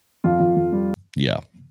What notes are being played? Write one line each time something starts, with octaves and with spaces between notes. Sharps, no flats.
F2 F4
F2
F2
G3